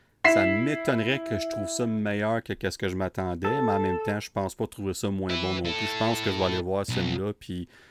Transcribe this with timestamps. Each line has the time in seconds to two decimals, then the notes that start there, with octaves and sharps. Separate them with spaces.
0.24 E4 B6 C7 E7
3.45 A4
5.30 B4 E5
5.66 E4 A4
6.89 B1